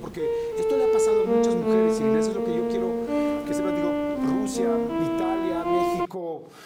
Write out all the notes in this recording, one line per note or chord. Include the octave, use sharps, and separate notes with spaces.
A#4
A4
A#3
A3
A3
A#3
D4
D4
C4
A#3
E4
F4